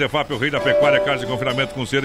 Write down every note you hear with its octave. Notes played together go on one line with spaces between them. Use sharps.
G3 E4 F#4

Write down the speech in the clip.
Efap, o rei da pecuária, carnes de confinamento com selo